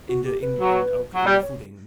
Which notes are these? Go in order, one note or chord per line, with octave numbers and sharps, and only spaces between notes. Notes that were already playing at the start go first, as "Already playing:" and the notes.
F#4
G4
B4
F#3
F#3
G3 D5
C#5